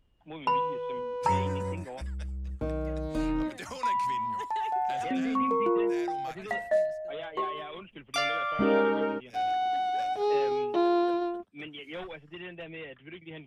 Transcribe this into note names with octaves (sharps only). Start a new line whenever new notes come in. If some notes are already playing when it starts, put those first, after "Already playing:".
B4 B5
F#2 A#5
C2
B1 D#3
E1 D#4
B5
A5
F#5
C4
C#6
A#4
F4
G5
F5
D#5
G4
D5 F5 D6
G#3 C#4 D#4 G4 A#4
F#5
G#4
F4